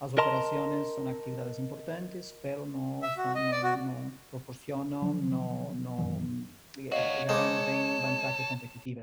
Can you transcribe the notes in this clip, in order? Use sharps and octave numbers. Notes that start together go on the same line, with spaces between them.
A#4 D#5 A5 A#5 C6
E5
F#4
D#5
D5
F#4
D3 F3 F#3
F#2 D#3 E3 F#3
D4 F#4 C#5 D#5 F5
D#3 G#3 A4 C5 D6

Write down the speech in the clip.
Las operaciones son actividades importantes, pero no, son, no, proporcionan, no, no eh, garanten ventaja competitiva.